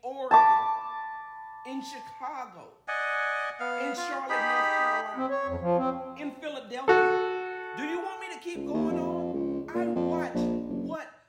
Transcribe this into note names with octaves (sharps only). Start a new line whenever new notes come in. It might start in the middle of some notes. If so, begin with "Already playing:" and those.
A5 B5 D6
D5 D#5 F#5 G#5
B3 F5
F4
D#4 G4 G#4 B5
C4
C#5
F2
F3
C4
F#4 A4
C#2
D#2
F2
C#2
A#2
F2
A#1
F#1